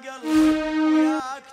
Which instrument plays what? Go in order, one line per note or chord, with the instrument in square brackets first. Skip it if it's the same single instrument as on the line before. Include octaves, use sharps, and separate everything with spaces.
[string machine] D#4